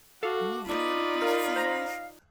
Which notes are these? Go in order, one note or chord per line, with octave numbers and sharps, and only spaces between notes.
F#4 A4 F5 D6
D#4 F4 D5 B5 D6
A#4 F5
C5 A#5 A#6